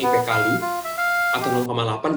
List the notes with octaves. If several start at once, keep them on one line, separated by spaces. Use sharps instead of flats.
B3
F5
F4
E5
F5
G4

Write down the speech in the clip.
IPK lu atau 0,8